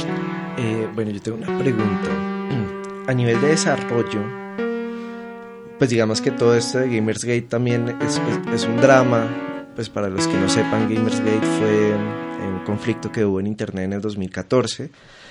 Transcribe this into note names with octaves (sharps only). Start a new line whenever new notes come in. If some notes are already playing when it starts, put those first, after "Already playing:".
Already playing: D3 E3 D4 E4
F#3 F#4
F#3 F#4
G3 G4
A#4
G3 G4
G3 G4
A#3 A#4
B3
C#4
C#4
B3
C#4
C#4
C#4
D3 D4
E3 E4
F#3 F#4
A#3 A#4
C#4 C#5
D4 D5
C#4 C#5
E3 E4
C#4
C#4
C#4
B3
B3
C#4
C#4
E3 E4